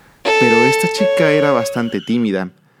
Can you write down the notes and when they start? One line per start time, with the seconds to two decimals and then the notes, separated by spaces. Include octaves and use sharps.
0.25 A4
0.98 C#5